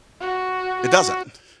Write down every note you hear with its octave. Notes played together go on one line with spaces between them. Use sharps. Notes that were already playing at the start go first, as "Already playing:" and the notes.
F#4
F#4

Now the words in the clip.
It doesn't.